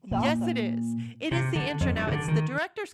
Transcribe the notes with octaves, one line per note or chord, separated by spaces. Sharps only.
A#2
C3
D3
F2
G2
C3
D3
D#3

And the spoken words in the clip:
that's yes, awesome. it is. It is the intro. Now it's the director's